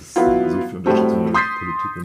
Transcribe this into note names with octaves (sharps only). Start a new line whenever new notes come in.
F#3 B3 E4 F4
A2 F#3 G3 A3 C4
C6 D#6 G6 A6 B6 C7